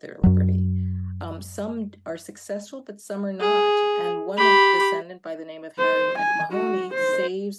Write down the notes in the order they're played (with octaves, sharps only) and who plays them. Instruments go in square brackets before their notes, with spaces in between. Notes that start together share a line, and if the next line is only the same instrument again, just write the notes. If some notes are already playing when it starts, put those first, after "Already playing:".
[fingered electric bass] F#2 F#3
[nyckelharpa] G#4
G4 B5
[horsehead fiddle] C5
G#5
F#4
C5